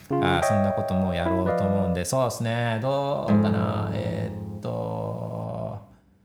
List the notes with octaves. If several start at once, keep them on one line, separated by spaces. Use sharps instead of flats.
C#3 F4
C#5 D#5 E5 G5
E4
F3 B4 D5 D#5 F5
F2 G#2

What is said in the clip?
あそんなこともやろうと思うんでそうですねどうかなえーっと